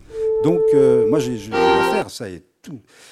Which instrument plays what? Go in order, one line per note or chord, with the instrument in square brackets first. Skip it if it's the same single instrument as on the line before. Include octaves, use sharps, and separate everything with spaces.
[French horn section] A4
[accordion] F3 C4 A#4 [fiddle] G4 G5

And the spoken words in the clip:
Donc euh, moi j'ai eu affaire, ça et tout.